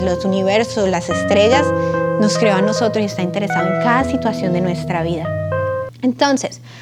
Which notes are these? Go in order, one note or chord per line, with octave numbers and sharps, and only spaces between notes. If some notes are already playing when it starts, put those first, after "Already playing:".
Already playing: E2 C5
A2
E3
F#2 D#5
E3 C5
E3 C5
E3 D#5
C5
B4
C5
A2 D#5
E3
F#5
E3 E5
E2
D#3
D#3
G2 D#5
C5